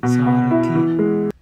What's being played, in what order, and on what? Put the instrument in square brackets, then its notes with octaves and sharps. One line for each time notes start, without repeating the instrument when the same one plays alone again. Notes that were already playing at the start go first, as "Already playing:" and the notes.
[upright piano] B2
B3
E4
E3
G#3